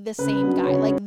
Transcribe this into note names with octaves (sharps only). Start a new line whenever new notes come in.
C#3 B4
F#3 B3 D4
C#3 C#5